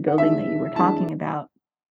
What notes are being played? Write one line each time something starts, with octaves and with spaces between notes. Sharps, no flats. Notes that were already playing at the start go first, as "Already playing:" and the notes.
F#5
E3 G#3 D4 E5
E3 G#3 D4 A5